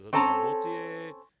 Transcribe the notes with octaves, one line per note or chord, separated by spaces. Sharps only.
C4 C#4 A4 A5 A#5